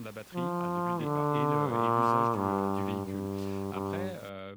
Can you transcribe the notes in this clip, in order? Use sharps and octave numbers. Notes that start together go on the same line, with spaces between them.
F3
D3
A#2
G2
G2
G2